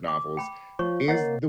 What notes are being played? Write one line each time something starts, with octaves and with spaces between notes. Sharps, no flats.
D6
G5 B5
F3 C#5 C#6
A#3 C#5 D#5 F#5